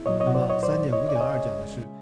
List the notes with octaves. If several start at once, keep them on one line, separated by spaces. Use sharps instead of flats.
A#2 F#3 C#5 D#5
C#5 D#5
C5 D5
C#5 D#5
C5 D5
C#5 D#5
D5
C#5 D#5